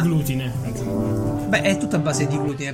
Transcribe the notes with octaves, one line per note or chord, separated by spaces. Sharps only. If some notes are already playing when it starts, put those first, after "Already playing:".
Already playing: C4
A3
G3
G2
A2
D3
D3
C3
D3
C3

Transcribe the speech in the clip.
glutine, aggiungo. Eh. Beh, è tutta a base di glutine.